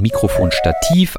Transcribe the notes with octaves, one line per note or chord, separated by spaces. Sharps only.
C#5
E5
D#5
F#5
E5